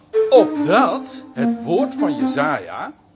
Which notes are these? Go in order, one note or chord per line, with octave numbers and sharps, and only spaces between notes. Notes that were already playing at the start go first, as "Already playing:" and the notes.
A4
D#4
D4
C4
A#3
C4
D4
C4